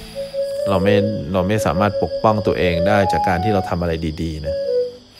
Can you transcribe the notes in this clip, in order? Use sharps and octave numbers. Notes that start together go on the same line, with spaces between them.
C#5
C#5
D5
B4
C#5
D5
G#5
F#5
C#5
B4